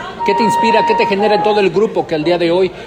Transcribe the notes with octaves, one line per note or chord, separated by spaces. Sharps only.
A#5
G#5